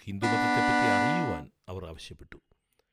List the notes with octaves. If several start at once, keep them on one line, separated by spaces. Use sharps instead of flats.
B3 D4